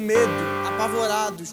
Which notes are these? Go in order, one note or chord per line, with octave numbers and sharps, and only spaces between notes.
G2 D4 G4 C5